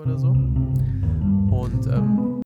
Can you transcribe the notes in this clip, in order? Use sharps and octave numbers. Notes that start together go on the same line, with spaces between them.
C3
C#2
C3
G1
D#2
G2
A1
C3
G#3
B3